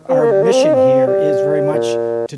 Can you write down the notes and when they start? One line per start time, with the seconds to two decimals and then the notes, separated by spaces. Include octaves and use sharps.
0.09 C4
0.20 A#3
0.31 G3
0.43 A#3
0.52 C4
0.64 D#4
0.74 C4
1.07 G3
1.73 A#2